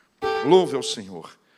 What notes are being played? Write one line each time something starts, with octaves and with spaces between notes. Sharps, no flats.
G4 A4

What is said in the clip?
Louve ao Senhor.